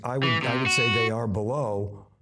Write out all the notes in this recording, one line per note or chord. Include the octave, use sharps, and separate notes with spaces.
E3
C3
F#4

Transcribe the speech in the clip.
I would I would say they are below.